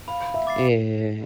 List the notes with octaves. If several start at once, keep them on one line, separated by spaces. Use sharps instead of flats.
F5 B5
E5
D6 A6 C7